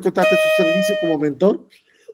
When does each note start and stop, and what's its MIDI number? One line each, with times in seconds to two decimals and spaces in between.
0.22 1.13 75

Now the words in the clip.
contacté su servicio como mentor.